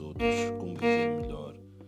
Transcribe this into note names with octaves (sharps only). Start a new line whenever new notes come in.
A#3
A#3